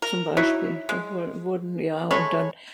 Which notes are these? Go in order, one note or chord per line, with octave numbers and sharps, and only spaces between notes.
A#4
F#3 D#4 E4
G#3
G#3 A3 C#5 B5